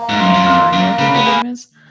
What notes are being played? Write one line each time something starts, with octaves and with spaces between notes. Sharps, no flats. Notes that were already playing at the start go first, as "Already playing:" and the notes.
Already playing: A#3
G#2
F#2 F4
F#2
F2 A#3
F#2 A#3
C#3 B4
B3
A#3 G#4